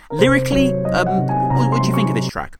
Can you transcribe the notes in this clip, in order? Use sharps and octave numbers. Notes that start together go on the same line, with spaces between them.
A#4
C3 C5
F#3 C#5
F#3 D#5
F#5
C3
G#5
C3 A#5
C6
F#3
C#6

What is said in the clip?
Lyrically, um, what, what do you think of this track?